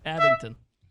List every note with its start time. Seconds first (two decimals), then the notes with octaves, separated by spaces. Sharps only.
0.19 E5